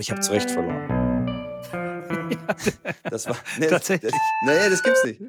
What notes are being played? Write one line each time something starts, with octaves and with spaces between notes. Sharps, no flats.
G3
B3
D3
B1
D5
F3
E3
A5
F#6
C5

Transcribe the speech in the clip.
ich habe zu Recht verloren ja, das war ne, tatsächlich. Das, naja, das gibt's nicht.